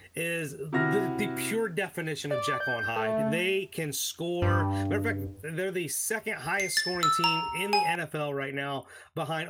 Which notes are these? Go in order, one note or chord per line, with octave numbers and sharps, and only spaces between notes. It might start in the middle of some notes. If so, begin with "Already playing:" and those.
C3 E4 F#4 F6 A#6
D5
G6
A3
G2
C7
A6
E6
A#5
G#5